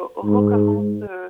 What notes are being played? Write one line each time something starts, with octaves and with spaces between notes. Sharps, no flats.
G#2